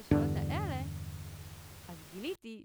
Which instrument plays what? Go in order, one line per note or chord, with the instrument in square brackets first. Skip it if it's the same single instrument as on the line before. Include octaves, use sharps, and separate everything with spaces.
[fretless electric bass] E2 G2 D3 D4